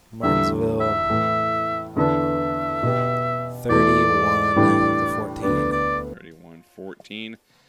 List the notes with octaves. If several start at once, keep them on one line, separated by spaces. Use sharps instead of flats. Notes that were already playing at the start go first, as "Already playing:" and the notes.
E2 D3 G3 E5
E5
A2 E3 A3
E2 D3 B3 D4 A4 E5
B2 B3 G4
E2 E3 A3 D5
A2 E3 G3 D4 G4
D2 D3 B3 D5
D5